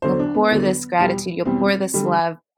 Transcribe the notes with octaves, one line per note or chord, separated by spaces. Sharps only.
E2 D3 F#3 C5
D4
B3
E2 D3 F#3
E2 B2 G3
E2 B2 G3 C4
D3 G3